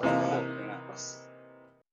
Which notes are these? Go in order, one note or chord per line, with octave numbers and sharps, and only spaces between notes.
C3 E3 A#3 D#4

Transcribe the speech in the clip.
Persikabo. Salah. Persi